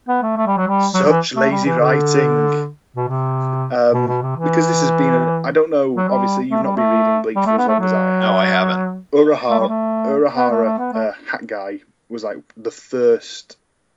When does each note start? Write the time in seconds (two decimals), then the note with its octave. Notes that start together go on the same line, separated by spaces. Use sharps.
0.08 B3
0.23 A3
0.37 A3
0.47 G3
0.57 F#3
0.68 G3
0.94 F#3
1.05 F#3
1.09 E3
1.36 A3
1.51 G3
1.66 E3
1.79 D3
2.96 B2
3.08 C3
3.93 B2
4.08 B2
4.22 C3
4.36 E3
5.97 F#3
6.08 G3
6.51 A3
6.63 G3
6.77 A3
7.36 G3
7.46 A3
7.58 B3
7.68 A3
7.79 F#3
9.50 A3
9.60 G3
9.68 A3
10.36 B3
10.50 A3
10.64 A3
10.79 B3
10.93 A3